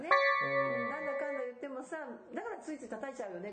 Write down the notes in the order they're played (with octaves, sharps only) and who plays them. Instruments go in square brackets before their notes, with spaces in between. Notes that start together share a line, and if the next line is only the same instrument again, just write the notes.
[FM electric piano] C#5 D6 A6 B6 C#7